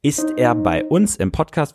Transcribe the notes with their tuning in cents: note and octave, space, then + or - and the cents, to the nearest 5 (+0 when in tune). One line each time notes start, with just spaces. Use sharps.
D#4 +0 C5 +35